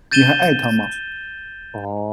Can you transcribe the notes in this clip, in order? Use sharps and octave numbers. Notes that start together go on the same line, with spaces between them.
G6 A6 D#7 E7 G7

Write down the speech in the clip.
你还爱他吗哦？”，